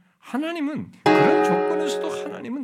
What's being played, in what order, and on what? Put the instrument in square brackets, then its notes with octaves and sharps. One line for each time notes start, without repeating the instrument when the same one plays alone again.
[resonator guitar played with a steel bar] F#3 D#4 G#4